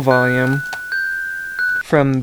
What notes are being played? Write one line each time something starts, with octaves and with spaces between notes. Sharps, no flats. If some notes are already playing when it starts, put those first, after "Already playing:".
F#6
G6
F#6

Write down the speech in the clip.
volume from